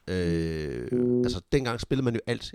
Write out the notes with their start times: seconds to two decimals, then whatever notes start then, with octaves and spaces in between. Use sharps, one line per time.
0.23 E3
0.91 B2